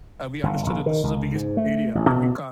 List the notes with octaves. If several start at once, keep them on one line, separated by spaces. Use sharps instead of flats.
G1
A#1
D#3
C#2
G#2
A3
A1
B2